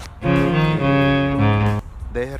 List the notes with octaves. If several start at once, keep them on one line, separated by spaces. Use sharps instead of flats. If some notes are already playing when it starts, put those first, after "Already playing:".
C#3 F3
D#3
C#3
G#2